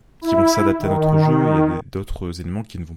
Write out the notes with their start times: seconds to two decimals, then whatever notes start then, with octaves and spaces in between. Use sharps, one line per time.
0.21 E4
0.79 D#3